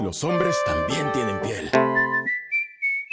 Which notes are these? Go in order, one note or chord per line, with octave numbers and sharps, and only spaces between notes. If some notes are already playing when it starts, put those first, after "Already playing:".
C5 D5
G4 A4 D5
C3 A3 B5 C6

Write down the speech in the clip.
Los hombres también tienen piel.